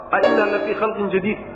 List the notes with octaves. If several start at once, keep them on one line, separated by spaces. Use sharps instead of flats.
D4 E4 G4 A#4 C#5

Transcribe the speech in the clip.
ainaa la fii khalqin jadiid.